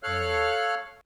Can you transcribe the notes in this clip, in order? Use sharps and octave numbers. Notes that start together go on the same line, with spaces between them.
A4 C#5 F5 F6 F#6